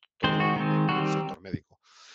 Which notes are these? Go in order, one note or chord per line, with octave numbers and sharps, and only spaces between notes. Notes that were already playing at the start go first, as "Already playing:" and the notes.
D#3 G#3 C4 C5
F#4
D#3 G#3 C4
D#3 G3 C4 F#4